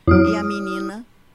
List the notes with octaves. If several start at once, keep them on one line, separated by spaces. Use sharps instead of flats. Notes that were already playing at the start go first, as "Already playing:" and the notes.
F2 F#3 E4 D#6 F6